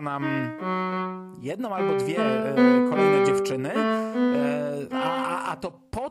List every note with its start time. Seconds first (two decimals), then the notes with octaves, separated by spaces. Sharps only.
0.22 D#4
0.60 F#3
1.78 G3
2.17 A3
2.57 B3
2.96 G3
3.75 A3
4.14 B3
4.92 C4